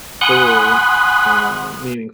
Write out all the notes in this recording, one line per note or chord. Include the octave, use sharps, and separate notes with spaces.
F#5 G#5 B5 C6 D#6 F#6